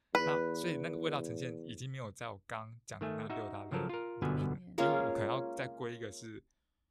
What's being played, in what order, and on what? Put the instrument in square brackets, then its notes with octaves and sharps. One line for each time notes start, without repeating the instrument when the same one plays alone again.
[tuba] E2 [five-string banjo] B4
[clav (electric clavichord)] D#3 A3 G#5
D#4 F#4 E5
C#3 F3 F#3 A4 A#4
F4 A#4
G1 F#2 B2 D3 B3 G#5
[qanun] G#3 A#3 C#4 F4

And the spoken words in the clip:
那所以那个味道呈现已经没有在我刚讲的那六大类里面了，面因为我可能要再归一个是